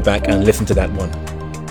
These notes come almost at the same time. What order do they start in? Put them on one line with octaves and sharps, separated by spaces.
D5 E5 D4